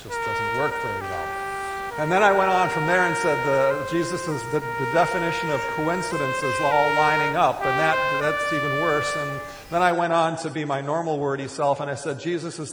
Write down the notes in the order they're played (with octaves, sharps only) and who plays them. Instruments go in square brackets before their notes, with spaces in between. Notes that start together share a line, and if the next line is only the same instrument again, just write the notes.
[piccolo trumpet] A#4
A#4
G4
A#4
C5
A#4
A#4
C5
C5
A#4
G4
C5
D5